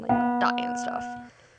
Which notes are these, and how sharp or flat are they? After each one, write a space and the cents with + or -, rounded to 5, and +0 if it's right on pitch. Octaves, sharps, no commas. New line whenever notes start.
B3 -30